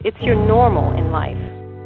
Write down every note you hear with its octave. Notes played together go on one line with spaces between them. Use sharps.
B1 F#2